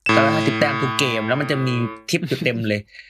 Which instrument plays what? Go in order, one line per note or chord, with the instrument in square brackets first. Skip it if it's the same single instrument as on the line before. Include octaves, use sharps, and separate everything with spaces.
[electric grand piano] A2 E7